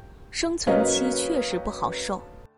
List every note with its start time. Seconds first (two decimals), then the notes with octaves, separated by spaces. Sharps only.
0.67 F#3 A#3 C#4 B4 D#5 F5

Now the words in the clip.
生存期确实不好受。